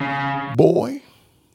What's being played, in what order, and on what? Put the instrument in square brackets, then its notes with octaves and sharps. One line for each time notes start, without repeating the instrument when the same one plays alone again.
[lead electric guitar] C#3